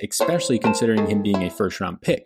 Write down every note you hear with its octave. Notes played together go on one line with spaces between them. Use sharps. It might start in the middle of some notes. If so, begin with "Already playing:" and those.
E3 C5 C#5
A#4 C5 A5
D#3 G#4 A4
E4